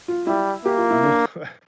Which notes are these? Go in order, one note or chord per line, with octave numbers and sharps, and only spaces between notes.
F4
G3 E4
A#3 G4
F4
E4
D4